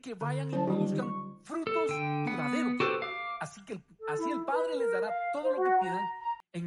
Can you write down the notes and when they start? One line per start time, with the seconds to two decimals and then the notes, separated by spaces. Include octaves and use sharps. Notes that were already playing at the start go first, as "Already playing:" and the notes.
0.21 D3
0.53 F#3 C#4 E4 C5 A5
0.67 D#3 G3 D#4 F4 G4
1.02 C#6
1.67 A4
1.89 D3 G5
2.27 B3 F#5
2.80 F#4 G4 A4 B4 C5
3.02 F5 D6
4.00 A4
4.19 E4
4.52 B4
4.78 A#4
5.06 F5
5.43 C5
5.56 F#4
5.79 A#5
6.20 A#5